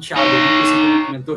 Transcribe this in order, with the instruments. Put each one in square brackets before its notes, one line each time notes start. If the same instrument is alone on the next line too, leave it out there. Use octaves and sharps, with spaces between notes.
[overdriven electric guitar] D#4 C#5